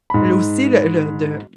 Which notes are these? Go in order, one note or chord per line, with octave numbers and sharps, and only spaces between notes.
G#2 B5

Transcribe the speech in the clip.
euh, aussi, le, de,